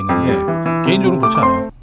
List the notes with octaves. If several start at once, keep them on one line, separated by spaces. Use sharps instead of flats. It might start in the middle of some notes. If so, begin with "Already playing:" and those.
Already playing: D6
F2
G3
E3
E3
C3
C3
A3 D6
D6
C4 C6